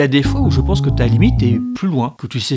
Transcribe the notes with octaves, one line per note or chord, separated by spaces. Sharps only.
G1 C#4
F2 C#3
C#2
C#3
A1
A2
A#1
G#2
B3